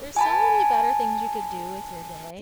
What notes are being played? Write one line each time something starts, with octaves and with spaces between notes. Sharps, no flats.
G#5 A5 B5